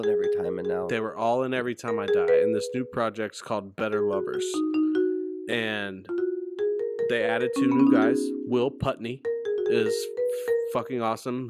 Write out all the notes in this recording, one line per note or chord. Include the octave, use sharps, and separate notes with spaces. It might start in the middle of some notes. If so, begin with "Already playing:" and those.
G#4
G#4
A#4
G#4
A#4
G#4
B4
G#4
F#4
F#4
D#4
D#4
F#4
F4
F#4
G#4
A#4
A#4
B4
A#4
C#4
B3
C#4
D#4
F#4
G#4
A#4
G#4
F#4
G#4
A#4
B4
A#4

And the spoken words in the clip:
in every time, and now They were all in Every Time I Die, and this new project's called Better Lovers. And they added two new guys. Will Putney is fucking awesome,